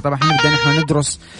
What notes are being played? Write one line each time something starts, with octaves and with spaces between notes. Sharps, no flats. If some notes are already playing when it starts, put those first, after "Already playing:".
D#4
G5
A#4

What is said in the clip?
طبعا حنبدا نحن ندرس